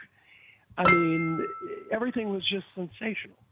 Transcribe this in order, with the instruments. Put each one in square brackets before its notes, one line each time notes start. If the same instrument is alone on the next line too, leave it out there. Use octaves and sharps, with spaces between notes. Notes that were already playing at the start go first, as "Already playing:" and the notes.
[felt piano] E6 C7